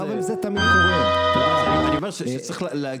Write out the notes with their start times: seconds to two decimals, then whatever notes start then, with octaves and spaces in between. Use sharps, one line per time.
0.14 F#4
0.56 F2 D#6 G6
0.90 B4 D#5
1.67 D#2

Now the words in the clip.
אבל זה תמיד כן. קורה, לא. אז אני, אומר ש-